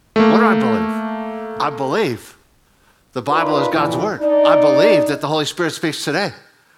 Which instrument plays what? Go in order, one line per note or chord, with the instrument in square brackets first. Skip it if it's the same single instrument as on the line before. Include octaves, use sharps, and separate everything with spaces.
[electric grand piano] A3 A#3
[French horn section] D4 D#4 F4 A#4 B4
F2 A#2 E3
D4 D#4 D5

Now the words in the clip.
What do I believe? I believe the Bible is God's Word. I believe that the Holy Spirit speaks today.